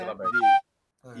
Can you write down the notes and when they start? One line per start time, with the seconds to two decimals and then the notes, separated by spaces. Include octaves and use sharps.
0.25 D#6
0.33 F6
0.42 G5